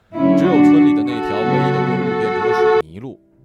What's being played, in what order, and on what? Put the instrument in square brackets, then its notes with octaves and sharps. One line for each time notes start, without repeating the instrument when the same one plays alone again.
[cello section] F#2 D3 F#3 A3 C#4 E4
D4 F#4
F#4 A4
C#3 F#3 B3
F#4 A4